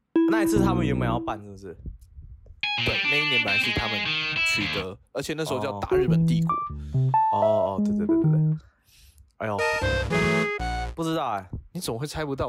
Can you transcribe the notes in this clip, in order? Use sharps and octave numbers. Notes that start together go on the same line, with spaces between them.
E4
B1
G#5
A#2
G3
D4
D4
C4
G#3
D#3
E4
D#2
F#4
E3
D6
D2
C3
A5
E5
G#3
E4
D#3
A#4 D#5 A5
C2 G2 C5
E3 F#3 A3 G#4
A#1 F#5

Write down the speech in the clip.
那一次他们原本要办是不是？对，那一年本来是他们取得，而且那时候叫哦大日本帝国。哦哦，对对对对对，哎呦，嗯，不知道哎、你怎么会猜不到？